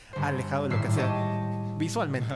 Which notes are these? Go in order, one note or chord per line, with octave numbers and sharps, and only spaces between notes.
G1 C5
G#1 A2 G3 E5 E6 C7
G4 C#5 D#5 G5 A5